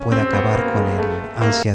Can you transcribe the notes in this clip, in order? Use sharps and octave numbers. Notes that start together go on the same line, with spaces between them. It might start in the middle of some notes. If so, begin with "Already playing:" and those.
Already playing: C#4
C4
B3
A#3
G#3
A3
A#3